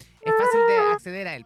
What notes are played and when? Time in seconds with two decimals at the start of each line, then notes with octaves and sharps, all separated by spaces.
0.23 A4
0.43 B4
0.51 A#4
0.80 G#4